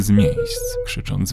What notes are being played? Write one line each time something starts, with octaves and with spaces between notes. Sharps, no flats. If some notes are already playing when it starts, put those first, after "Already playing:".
B4
A#4
B4
B4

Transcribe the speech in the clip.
z miejsc, krzycząc